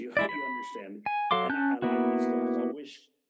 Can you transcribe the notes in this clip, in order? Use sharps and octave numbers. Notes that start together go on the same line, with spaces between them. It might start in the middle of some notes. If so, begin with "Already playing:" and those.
G#3 E4 D5
B5
G#5
F#3 A4 F5 C6 D6
C#4 A5 F#6 G6
A#3 B3 E4 F#4